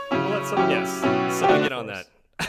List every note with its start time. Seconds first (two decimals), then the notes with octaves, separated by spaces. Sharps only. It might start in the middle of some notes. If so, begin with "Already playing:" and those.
Already playing: C#5
0.11 C#3 F#3 C#4 E4
0.57 F#3 C#4 E4 G4
1.02 B2 F#3 C#4 E4
1.44 G4
1.49 D3 A3 D4 F#4